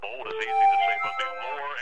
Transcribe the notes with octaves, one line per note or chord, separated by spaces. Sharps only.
A4
G5
F5
E6
C5
A5